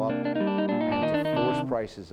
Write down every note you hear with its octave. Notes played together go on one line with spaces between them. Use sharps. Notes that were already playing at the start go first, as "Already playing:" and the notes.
Already playing: C3
A#3 D4
D4
G3 D#4
D4
D#4
A#2 D4
D#4
D4
D#3 D#4
D4
D#4
C3 D4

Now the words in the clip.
up and to force prices